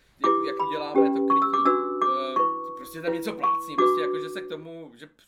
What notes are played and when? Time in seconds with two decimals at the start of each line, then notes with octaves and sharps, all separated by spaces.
0.24 E4 G4 B4 D6
0.60 B5
0.95 C#4 G4 B4
1.30 C#6
1.42 E6
1.54 D6
1.65 D4 F#4 B4 E6
2.02 D6
2.36 E4 B4 C#6
3.08 E4 B4
3.43 C#6
3.78 D4 F#4 B4 D6